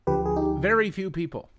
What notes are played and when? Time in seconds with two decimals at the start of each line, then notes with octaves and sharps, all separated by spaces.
0.07 D2 D3 F3 G4 B4
0.26 G#4
0.36 D#4 G4